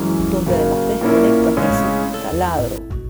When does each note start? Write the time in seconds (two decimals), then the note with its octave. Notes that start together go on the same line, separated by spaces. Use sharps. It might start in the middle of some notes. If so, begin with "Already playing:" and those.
Already playing: F#2 E3 G#3 C#4
0.46 F#2 C#3 F#3 A#3
1.01 A#2 A#3 C#4 E4
1.57 C#3 G#3 C#4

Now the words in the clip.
donde además te desconectas de ese taladro